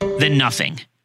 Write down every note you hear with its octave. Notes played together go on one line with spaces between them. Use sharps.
G3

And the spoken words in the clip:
than nothing.